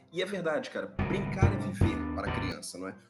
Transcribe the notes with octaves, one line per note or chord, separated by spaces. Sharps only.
D1 C2 B2 F#3
G#2 C3 G3 D4
D#2 B3 D4
A1 E2 B2 D3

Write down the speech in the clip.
E é verdade, cara. Brincar é viver para a criança, não é?